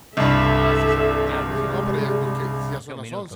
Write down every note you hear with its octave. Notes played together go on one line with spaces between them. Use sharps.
C2 G2 A4 E5
G3 G#3